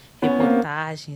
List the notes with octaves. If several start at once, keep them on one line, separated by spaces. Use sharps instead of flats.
B3 C#4
A#3 C4